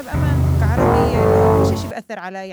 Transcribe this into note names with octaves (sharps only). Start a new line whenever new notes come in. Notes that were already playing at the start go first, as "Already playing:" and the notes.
E2 C3 D#3
G#1 D#2 A#2 E3
A1 F#2 C#3 A3